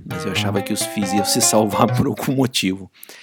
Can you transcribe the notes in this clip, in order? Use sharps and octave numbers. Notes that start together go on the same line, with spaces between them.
D#3
G#2
C4
E4
C4
C#4
F4
C5
B2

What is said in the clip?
Mas eu achava que os FIIs iam se salvar por algum motivo.